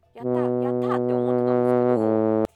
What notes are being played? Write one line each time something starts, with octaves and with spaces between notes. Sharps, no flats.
B2
A2